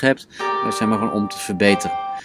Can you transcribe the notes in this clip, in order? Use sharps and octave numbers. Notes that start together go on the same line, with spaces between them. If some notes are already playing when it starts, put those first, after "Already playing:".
G4 A#4 D5 G5
C5 G5 D6